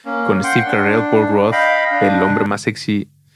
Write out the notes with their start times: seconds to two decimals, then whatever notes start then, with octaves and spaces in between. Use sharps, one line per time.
0.05 A#3 C#4
0.44 F#5 G5 C6
0.65 D4
1.52 D#5 F5 G5 B5
1.91 D4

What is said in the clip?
con Steve Carell, Paul Roth, el hombre más sexy